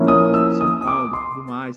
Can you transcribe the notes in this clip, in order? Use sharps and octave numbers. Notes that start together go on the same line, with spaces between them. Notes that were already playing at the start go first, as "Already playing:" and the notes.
Already playing: F3 A#3 C#4 E4
D#6
E6
D#6
D#6
D6
C6